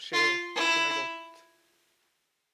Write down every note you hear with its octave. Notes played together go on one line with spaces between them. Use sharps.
F4
E4